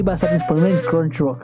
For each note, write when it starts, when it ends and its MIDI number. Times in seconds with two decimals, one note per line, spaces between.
0.22 0.36 75
0.39 0.51 78
0.56 0.69 71
0.69 0.80 72
0.83 0.93 71